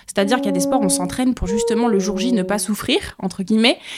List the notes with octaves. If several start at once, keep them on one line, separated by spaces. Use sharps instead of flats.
C#4
A#4
F#3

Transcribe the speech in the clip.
C'est-à-dire qu'il y a des sports, on s'entraîne pour justement le jour J ne pas souffrir, entre guillemets,